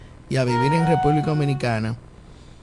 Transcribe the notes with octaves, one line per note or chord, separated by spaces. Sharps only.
A#4
F#5
F#4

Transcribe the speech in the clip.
y a vivir en República Dominicana